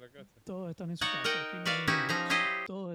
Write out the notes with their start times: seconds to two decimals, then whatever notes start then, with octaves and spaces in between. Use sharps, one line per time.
1.01 D#4 F#4 C#5 D5 F#5 A#5
1.24 A#4 D#5 F#5 G5
1.65 F#4 B4 D5 F5
1.87 C#4 D#4 E4 F#4 G4
2.09 F3 D#4 A#5
2.30 F#3 E4 G4 C5 D#5